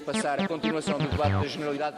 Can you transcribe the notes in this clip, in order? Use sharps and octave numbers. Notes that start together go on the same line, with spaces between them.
A3
G3
A3
G3
D#3
F2
G2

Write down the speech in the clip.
passar a continuação do debate da Generalidade